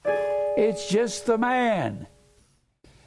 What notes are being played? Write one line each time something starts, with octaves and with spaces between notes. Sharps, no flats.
G#4 D5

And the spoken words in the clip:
It's just the man.